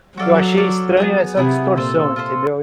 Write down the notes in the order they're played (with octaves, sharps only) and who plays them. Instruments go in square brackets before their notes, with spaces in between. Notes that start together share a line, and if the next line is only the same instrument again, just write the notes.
[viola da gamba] F#3 [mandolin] F#4 A4 D5 F5
[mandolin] F#4 A4 D5 F5
B3 E4 G#4
[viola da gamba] C3 [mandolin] B3 E4 G#4
[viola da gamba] A#2 [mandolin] F4 A4 C5
[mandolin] F4 A4 C5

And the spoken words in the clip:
eu achei estranho essa distorção, entendeu?